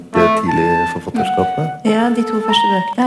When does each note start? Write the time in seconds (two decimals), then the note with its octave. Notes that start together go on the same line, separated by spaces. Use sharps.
0.14 A3
0.47 A5
1.18 F#5
1.86 A4
2.49 A#5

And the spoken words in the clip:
det tidlige forfatterskapet? Ja, de to første bøkene